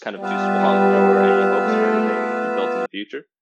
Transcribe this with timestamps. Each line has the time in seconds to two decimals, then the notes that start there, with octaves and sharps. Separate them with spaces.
0.21 G3 B3 F4 B4 E5
1.64 A3